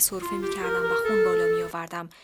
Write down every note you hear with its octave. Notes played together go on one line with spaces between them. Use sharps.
F4
G4
A#4
A#4
A4
A4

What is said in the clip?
سرفه می کردم و خون بالا می آوردم